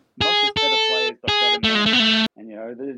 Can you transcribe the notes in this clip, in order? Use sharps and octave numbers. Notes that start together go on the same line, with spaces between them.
G#4
A4
G#4
A3
G#3
A3
B3
A3